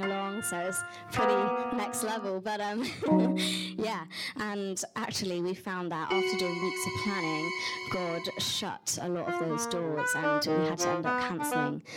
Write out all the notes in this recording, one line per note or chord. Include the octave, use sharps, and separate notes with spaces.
F4 F5
A#3 B3
F#3 D#4
F#4 B5 C6 C#7
F4
A#3
C#3
B4
D4
D#3
F3
B3
D4
B3